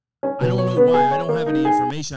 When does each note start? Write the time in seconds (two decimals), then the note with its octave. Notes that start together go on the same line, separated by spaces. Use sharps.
0.23 C#4
0.41 B2
0.58 C#5
0.77 B3
0.94 G#4
1.11 C#5
1.29 A#3
1.46 D#4
1.65 G#4